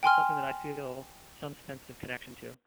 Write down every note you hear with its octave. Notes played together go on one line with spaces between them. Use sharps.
G5 G#5 C6 F6